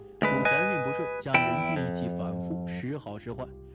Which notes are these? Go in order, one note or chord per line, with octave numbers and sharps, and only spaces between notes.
D2 G#3 B4
B4 D#5 G#5
E2 E4 G5
F2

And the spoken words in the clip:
主宅运不顺，家人运气反复，时好时坏，